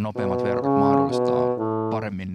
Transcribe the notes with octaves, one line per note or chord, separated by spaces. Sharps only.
B2
C#3
B2
A2